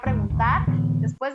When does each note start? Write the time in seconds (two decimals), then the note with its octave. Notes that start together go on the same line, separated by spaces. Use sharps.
0.06 D2 G#2
0.30 G#1 D2
0.67 A2 D3 E3 B3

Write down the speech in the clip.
preguntar, después